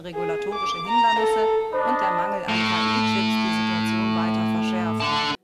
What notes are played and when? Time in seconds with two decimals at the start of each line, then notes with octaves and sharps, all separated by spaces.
0.14 G#4
0.55 D6
0.88 A#5
1.19 A4
1.73 D4 C5 D#5 A5 B5
2.48 A2
5.00 D3 A5